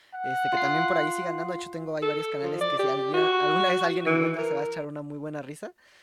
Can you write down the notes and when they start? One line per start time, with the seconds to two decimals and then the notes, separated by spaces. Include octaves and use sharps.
0.14 F#5
0.53 F4 C7
2.02 A4
2.43 F3
2.61 D5
2.79 G4
3.14 F#4
4.06 E3
4.38 A#4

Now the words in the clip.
Este, que también por ahí sigue andando. De hecho, tengo ahí varios canales que si alguna, alguna vez alguien encuentra se va a echar una muy buena risa.